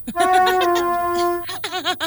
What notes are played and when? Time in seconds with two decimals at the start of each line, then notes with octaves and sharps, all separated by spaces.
0.16 F4
0.22 F#4
0.59 F4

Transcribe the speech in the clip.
Mbak?